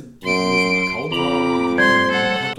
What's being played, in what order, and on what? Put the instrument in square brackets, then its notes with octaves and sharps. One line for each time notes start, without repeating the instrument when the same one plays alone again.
[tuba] F#2 [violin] C6 D7
[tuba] F2 [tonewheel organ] A#5 B5 [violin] D6
[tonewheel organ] G3 C5 [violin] C6 [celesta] G#6
[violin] A4 F#5